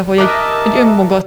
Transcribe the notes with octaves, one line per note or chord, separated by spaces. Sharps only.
D#4 G4 A#4 D#5 E5 A5 D6 F#6